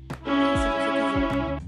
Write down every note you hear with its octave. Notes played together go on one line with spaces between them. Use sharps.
C#4 E4